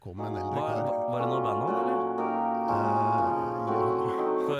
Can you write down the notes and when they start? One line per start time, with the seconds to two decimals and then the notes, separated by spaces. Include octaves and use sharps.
0.18 F#3 A#3 D#4 G#4
0.68 G3 A#3 D#4
1.18 F#3 A3 C#4 F4
1.67 A#2 F#3 A#3
2.18 A#3 D#4 G4 A#4
2.68 G#3 C#4 F4
3.18 C#3 F3 A#3
3.67 F#3 A3 C4 E4
4.18 F#3 A3 C4 D#4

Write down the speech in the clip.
kom en eldre kar. var- var det noe bandnavn, eller? Eh, ja. Få